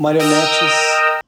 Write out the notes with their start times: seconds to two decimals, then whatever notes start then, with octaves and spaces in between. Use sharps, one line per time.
0.19 A#4 D#5 G5 A#5 D#6 E6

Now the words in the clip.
Marionetes